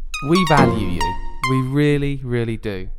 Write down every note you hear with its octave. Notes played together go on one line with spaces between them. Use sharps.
D#6
C#6
A#5
F#2 F3 A#3 C#4 F4 C6
A#5
C6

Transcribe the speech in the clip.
we value you. We really, really do.